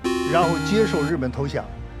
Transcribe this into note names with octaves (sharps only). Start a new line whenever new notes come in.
C4 F4 F#4
D#3 C#4 F6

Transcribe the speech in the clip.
然后接受日本投降，